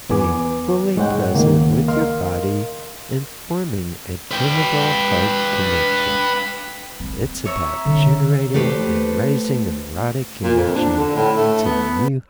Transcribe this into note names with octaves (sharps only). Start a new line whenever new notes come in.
E2 B3 B4 G#5 D6
G#2 G#3 C#5 F#5 G5
C#2 D#3 A#3
A#4 D#5 F5 C6 F6
B4 G5
C4
C#5 E5 A#5
D3
A3 G4 B4 C5
A#2
F2
D4
D3
A2
A3
B3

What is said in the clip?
being fully present with your body and forming a genital heart connection. It's about generating and raising erotic energy to new